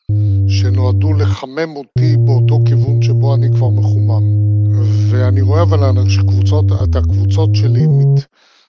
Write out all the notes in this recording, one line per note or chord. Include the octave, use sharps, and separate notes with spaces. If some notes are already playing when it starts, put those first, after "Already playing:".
G#2
G2
B2
A#2
A#2
G#2
G2
G2
E2
G2
G#2
A#2
D#3
C#3